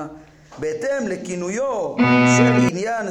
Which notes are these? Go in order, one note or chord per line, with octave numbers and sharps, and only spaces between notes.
B2 B3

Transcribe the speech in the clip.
בהתאם לכינויו של עניין